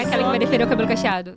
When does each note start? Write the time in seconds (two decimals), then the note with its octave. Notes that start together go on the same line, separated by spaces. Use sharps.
0.03 F#2 D5
0.15 C5
0.23 G3 C#5
0.43 D#3 D5
0.62 F#2 D#5
0.82 F#2 E5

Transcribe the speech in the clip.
aquela Só que vai que- defender o cabelo cacheado.